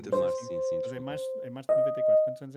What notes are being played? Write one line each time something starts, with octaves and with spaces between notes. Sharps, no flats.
C5
D#5